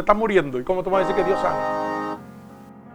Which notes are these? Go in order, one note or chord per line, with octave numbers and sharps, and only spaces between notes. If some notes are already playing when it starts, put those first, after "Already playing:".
D#3 G#3 C4 D#4 A#5